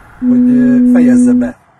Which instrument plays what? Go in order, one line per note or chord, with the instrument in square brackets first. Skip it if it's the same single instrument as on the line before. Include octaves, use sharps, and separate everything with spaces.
[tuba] B3